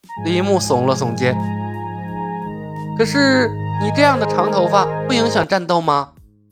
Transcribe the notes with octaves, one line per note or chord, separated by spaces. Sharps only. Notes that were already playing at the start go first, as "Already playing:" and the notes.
A#5
G#2 F3 G#3 G#5
G#2 F3 G#3
G#2 F3 G#3 A#5
G#2 F3 G#3
G#2 D#3 G#3
G#2 D#3 G#3
G#2 D#3 G#3 A#5
G#5
D#5
C5
G#2 D#3 G#3 G#4
A#4